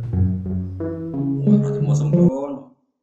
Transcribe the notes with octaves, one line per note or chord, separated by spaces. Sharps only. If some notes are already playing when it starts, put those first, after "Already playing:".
Already playing: A#2
F#2
F#2
E3
C#3
G#3
D2
F3